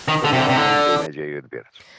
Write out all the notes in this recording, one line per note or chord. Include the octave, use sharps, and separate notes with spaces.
D#3
D3
C3
D3
C3
D3